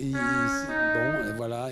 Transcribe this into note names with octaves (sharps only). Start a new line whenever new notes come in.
C#4
D#4